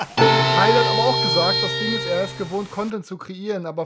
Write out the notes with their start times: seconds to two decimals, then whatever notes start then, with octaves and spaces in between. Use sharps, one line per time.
0.18 C3 A4 A#4 A5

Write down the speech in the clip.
Heil hat aber auch gesagt, das Ding ist, er ist gewohnt, Content zu kreieren, aber